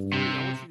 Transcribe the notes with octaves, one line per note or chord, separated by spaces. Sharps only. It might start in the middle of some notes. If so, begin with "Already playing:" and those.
Already playing: G2
C3